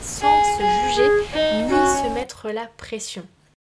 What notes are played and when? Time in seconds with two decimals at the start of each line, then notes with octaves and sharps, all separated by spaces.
0.22 G#4
0.60 G#4
0.96 G#4
1.34 D#4
1.70 C#4 F#4